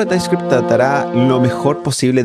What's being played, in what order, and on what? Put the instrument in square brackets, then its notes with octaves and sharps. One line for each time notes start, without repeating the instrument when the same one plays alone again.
[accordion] F3 [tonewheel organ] A#3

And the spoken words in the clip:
de TypeScript tratará lo mejor posible